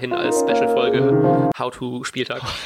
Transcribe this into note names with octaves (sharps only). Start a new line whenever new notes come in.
F4 F5
D#4
A#4
C#4
A#3 C#5
A#4
G#4
C3
C#3
G#4
D#3
F3 C5
C#3